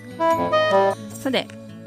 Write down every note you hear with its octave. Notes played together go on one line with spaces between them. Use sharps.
E4
F2
D#5
G3